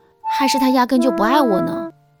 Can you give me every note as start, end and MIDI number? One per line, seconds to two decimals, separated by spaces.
0.24 0.72 81
0.95 1.87 64